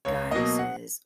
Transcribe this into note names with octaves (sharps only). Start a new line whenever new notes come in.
C#2 C#5
B2 F#3 A#3 D#5
F#5